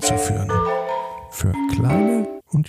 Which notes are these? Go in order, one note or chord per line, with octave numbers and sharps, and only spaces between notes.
D4 A4 C#5 F5 F#5
F3 A4 B4 A#5
C5 E5 G5 B5
C5 A#5 B5
C#4 A#5
D#4 E4 G4 D5 E5 G5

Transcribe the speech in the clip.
zu führen. Für kleine und